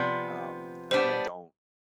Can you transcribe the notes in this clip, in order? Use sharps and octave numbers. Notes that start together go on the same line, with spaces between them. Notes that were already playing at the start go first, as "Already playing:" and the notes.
Already playing: C3 F3 B3 D5
G3 B3 D4 C5